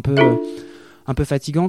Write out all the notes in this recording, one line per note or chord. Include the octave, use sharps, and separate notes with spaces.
D4 E4 F4 A4 E5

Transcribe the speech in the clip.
peu un peu fatigant